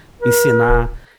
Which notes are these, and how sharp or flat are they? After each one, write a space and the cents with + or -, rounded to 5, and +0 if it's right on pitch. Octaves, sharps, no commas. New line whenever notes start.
A#4 +45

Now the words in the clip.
ensinar,